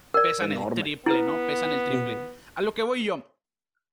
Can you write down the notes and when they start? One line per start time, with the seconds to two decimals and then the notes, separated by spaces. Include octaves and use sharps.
0.14 A#4 D5
1.06 B3 E4 B4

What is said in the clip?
pesan el triple, ¿no? Pesan el triple. A lo que voy yo,